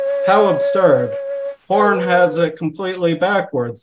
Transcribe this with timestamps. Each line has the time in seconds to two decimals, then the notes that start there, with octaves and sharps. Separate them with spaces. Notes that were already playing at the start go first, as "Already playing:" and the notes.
Already playing: C#5
1.72 C#5
1.80 B4
1.87 A4
1.95 B4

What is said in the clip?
How absurd. Horne has it completely backwards.